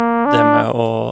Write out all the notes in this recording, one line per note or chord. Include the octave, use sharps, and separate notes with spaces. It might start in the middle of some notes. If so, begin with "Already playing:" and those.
Already playing: A#3
D4